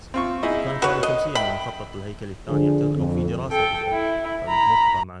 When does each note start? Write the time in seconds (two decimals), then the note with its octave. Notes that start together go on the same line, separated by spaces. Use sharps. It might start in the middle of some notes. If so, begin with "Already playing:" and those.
0.14 C4 F4 C#6
0.43 D#4 E4 G#4
0.82 F#4 B4 C#5
1.03 D#5
1.35 E5 G5 B5
2.48 D3 F3 G#4
2.94 F2
3.51 A4 G5
3.92 E4
4.48 A#5 B5